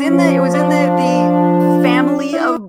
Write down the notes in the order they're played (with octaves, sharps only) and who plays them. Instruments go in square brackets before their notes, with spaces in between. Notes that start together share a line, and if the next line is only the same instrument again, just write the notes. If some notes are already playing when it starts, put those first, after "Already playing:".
Already playing: [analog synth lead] C#4
[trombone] F3
[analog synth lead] D4
E4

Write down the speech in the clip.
in the it was in the the family of